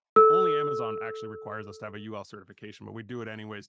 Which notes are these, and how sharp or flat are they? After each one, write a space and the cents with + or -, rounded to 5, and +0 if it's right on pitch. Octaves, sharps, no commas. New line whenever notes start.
A4 -5 E6 -20